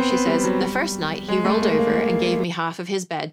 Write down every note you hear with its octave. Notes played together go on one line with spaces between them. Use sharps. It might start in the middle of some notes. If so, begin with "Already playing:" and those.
Already playing: B3 C4
B3
G3
F#3
G3
G#3
A3
A#3
A#3